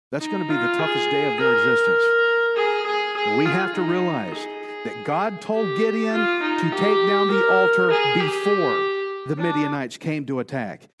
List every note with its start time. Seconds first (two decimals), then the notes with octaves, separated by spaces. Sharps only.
0.20 D#4
0.50 F4
0.79 G#4
1.39 A#4
2.56 G#4
2.86 G#4
3.16 G#4
3.45 F4
3.75 D#4
4.34 G#4
5.54 G4
6.12 F4
6.42 D#4
6.72 G4
7.30 A#4
7.90 G#4
8.20 G4
9.38 D4